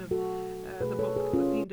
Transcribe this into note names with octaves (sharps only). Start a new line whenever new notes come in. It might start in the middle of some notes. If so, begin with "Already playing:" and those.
Already playing: B2 F#3 A3
F#4 A4
B2 A3 G#4 B4
A4 C#5
G#4 B4
C#4 F4